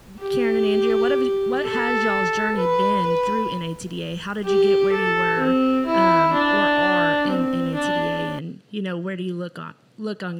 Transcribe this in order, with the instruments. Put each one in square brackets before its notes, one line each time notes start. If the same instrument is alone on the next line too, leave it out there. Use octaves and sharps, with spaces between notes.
[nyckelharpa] G4
A4
B4
B4
G4
A4
C4
E4
D4
C4
D4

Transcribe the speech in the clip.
Karen and Andria? What have what has y'all's journey been through NATDA? How did you get where you were um, or are in NATDA, and you know where do you look on look on